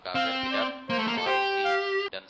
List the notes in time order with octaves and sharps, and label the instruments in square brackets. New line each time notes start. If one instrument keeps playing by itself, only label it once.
[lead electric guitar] C4 [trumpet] F5
[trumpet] D5
[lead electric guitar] A#3 [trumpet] C5
[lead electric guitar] A3
A#3
A4
[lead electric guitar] G4 [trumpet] C5
[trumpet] F5